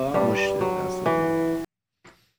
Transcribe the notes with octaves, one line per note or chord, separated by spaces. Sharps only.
G2 G3
F#3
E3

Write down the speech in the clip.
مشت دستتون.